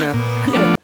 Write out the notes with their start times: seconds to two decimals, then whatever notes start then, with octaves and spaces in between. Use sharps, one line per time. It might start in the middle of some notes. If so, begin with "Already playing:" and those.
0.13 A#2 B3
0.53 F3 A3 D4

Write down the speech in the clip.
Ja, ja.